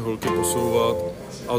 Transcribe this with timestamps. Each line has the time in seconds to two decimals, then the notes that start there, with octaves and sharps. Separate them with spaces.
0.23 F2 F4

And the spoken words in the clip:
holky posouvat a